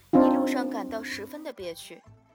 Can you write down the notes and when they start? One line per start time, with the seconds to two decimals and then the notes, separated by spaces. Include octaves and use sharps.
0.13 C4 D4 D#4 F4